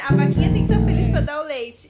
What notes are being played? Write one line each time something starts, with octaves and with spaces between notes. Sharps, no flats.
C#3 F3 G3
F1 A#1 A2 D#3
A#1 D#3 A3